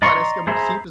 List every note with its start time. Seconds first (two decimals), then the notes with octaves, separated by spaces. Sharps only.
0.02 D5 D#5 A#5 C6 C#6
0.47 G#4 C5 E5 A#5 B5